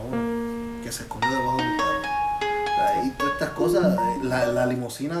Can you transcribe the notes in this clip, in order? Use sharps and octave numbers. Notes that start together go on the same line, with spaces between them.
A#3
A#5
D#4
C#5
G#5
G#4
G#5
C#5
F4
F#3
A#5
C#4
D5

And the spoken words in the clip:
uno, que se escondió debajo de un carro. O sea, y todas estas cosas, eh, la, la limusina